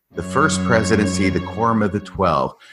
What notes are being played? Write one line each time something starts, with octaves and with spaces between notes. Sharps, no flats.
F#2 C#5